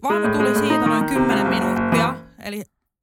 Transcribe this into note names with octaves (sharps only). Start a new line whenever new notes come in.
G#3
A2
G#3
A2
D#4
D#3
D#3
C3
C#2
F#1
F#1
F#1
E3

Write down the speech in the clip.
Vaimo tuli siitä noin 10 minuuttia. Eli